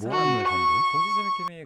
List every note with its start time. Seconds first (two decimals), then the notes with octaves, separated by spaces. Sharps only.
0.11 F#4
0.47 C#6